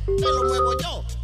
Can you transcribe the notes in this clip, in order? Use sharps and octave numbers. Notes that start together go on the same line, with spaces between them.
G4
C5 D#6
G4 E6
C5 D#6